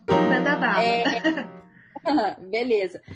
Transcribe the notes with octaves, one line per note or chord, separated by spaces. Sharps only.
F3 F#3 D#4 G4 A#4